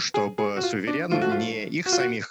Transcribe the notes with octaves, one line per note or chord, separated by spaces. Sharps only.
G#4
G#4
F#4
F4
D4
G#2 F3 A3 F4
F#4
F4
F#4
F4
F#4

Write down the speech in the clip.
чтобы суверен не их самих